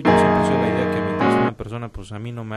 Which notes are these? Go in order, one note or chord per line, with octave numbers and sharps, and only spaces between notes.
F#2 D#3 A#3 D#4 G#4
A#2 G#3 C#4 F#4